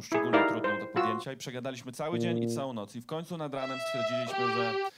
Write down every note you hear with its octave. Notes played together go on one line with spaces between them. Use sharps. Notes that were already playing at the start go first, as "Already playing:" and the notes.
E4 G#4
D#4 E4 G4 A#4 D5 F5
C5
F4 F#4 E6
A#2
E5
G4